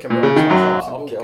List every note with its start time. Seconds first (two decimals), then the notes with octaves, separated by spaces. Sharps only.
0.10 A#2
0.23 C#3
0.36 D#3
0.50 F#2 F#3